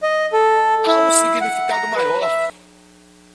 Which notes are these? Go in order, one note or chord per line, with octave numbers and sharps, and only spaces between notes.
D#5
A4
E4
F#5
A#5
B4
E5